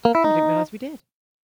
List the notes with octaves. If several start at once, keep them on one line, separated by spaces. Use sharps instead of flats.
A#3
E4
D#4